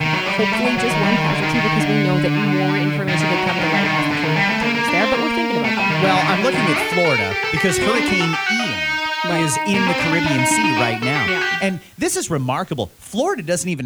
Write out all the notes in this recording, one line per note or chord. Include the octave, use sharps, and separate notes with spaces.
D#3
F#3
G3
G3
A3
F#3
F#3
D#3
G3
D#3
D3
D#3
D#3
D3
D#3
D#3
F#3
F#3
D#3
G3
D#3
D3
D3
D#3
G3
A3
A#3
A#3
D4
C4
A#3
A3
G3
D#3
D3
D#3
G3
F#3
D#3
D4
A4
A4
A#4
A4
G4
A4
G4
F#4
C4
D4
F#4
A4
G4
F#4
D#4
A#3
C4
D4
D4
D#4
D#4
D#4
D#4
F#4
A4
G4
F#4
G4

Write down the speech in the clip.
hopefully just one casualty because we know that more information could come to light as the cleanup continues there, but we're thinking about them. Well, I'm looking at Florida because Hurricane Ian Right. is in the Caribbean Sea right now. Yeah. And this is remarkable. Florida doesn't even